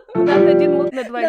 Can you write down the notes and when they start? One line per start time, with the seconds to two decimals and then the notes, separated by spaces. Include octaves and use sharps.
0.15 F3 A3 A4
0.31 G3 G4
0.36 F3